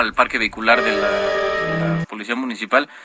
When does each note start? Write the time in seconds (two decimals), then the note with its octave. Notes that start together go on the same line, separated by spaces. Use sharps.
0.72 G3 G4 A4 D5 D#5 G#6
1.58 E3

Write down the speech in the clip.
al parque vehicular de la, de la Policía Municipal,